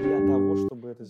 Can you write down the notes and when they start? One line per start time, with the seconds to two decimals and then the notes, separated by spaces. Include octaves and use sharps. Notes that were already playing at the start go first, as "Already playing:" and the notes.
Already playing: D4 G4
0.18 G2